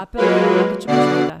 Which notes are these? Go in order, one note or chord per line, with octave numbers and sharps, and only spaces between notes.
F#3 G#3 A#3 F4 B4
B2 D3 D5 F#5 C7